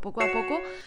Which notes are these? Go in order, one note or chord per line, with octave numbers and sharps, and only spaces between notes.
F#4 C#5 C7 C#7 E7